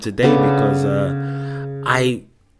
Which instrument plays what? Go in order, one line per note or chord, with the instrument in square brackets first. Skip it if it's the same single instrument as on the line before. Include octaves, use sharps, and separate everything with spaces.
[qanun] C#3 B3 D4 A4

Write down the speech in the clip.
today because uh, I